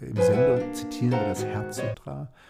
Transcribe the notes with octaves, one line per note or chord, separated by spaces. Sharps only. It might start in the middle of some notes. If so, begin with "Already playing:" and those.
G2 F3 B4 C5 G#5
F2 E4 B4 E5 F#5 G#5
A#3 D4
D4 A4 C5 F5 F#5 A#5
G#2 D#3 F#4
A2 C5 C#5 D#5